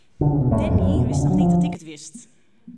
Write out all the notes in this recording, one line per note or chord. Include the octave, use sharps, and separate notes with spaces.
D3
C#3
B2
A2
G#2
F2
F#2
B2
C#3
D3
F#3
F3